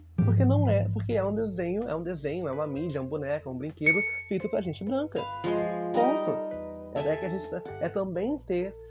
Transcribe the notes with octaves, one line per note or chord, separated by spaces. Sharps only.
G#2 C#3 E3 F3
C#7
B4 F5
F3 G#3 C6
G3 D#4 A#4 D#5
A4 E5 G#5 A5
F#5